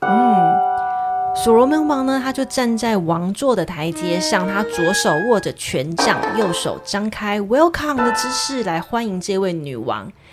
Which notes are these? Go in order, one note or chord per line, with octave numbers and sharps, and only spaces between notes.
G3 F#5
D#4
A#4
G#5
E3 D#4 G4
A4
C5
B4 A5 E6